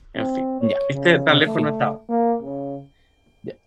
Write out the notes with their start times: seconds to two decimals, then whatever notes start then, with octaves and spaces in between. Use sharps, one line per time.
0.17 C4
0.61 C#5
0.93 C#3
1.46 A3
2.09 A#3
2.42 C#3